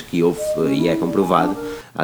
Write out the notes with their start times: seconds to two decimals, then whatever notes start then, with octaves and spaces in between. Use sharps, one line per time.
0.20 A4
0.37 D#5
0.60 C#4
0.77 E4
1.06 D5
1.20 G#5
1.36 D4
1.55 A#4